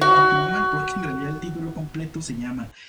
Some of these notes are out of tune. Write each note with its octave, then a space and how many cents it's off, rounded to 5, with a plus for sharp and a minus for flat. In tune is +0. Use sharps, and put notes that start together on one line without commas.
F#4 +20